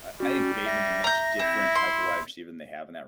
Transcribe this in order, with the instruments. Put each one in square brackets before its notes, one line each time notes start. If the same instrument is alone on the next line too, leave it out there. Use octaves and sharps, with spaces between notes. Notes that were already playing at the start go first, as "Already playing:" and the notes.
[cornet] G3 [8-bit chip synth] C#4 F#4
[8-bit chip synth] E5 A#6
[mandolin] A#5 G6
[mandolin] C4 [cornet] E4
[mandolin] C6